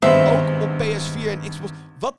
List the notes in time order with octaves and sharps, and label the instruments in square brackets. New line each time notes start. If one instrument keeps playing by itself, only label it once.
[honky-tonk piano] G#1 G2 [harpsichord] E3 G#3 B3 [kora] C5 [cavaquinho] E5